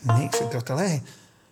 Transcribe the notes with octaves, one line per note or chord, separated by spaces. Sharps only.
F4
A#3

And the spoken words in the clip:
Niks. Ik dacht, allee.